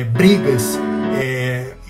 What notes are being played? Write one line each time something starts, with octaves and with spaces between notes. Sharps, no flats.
A2 F#3 A3
A2 G3 D4 F#4
A2 G3 D4 F#4
F#3 A3 E4